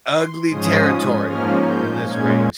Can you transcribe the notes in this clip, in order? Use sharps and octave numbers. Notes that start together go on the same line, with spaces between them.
C6
G#2 F3 G#3 C#4 D#6
G#2 F3 A#3 C#4 F6
G6
A#2 G#3 C#4 G#6